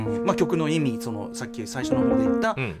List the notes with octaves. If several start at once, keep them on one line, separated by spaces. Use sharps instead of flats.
A#3
D#4
C4
A#3
C4
A#3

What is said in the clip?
うん。まあ、曲の意味そのさっき最初の方で言った、うん。